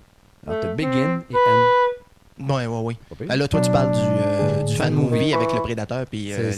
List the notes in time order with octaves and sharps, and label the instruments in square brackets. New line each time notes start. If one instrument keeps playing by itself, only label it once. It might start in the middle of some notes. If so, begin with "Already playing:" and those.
[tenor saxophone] A3
C4
B4
[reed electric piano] B2 F#3 [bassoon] D4
[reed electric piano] A2 D3 G#4
[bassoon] D#3
[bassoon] E3 [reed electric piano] B5 C#6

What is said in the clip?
Alors, t'as Begin et End. Pas pire. Ah, là, toi, tu parles du, euh, du fan, Fan movie. movie. avec le prédateur puis euh.